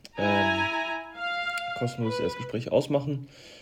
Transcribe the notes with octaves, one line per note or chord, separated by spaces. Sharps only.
E4 G#5 A#5
F5
B4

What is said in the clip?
ähm, kostenloses Erstgespräch ausmachen.